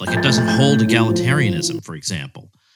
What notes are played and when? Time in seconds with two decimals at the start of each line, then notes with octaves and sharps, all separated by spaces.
0.07 F3 G6
0.17 A6
0.27 A3 G6
0.38 A6
0.48 A2 G6
0.68 A2
0.89 F4
1.09 F3
1.29 F4
1.50 E3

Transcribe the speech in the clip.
Like it doesn't hold egalitarianism, for example.